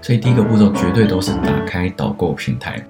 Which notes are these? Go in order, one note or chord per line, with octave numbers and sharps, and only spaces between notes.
E2 G2 C3 G3
D#3 G#3 A3
C2 C#4 B4 A#5 C#6
D4 G7
D1 F#2 D3 F#7
F#2 A3 A6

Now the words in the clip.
所以第一个步骤绝对都是打开导购平台。